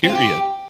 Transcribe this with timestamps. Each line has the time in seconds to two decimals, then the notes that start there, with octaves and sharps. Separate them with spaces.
0.04 C4
0.09 F4
0.15 G4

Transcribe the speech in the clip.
period.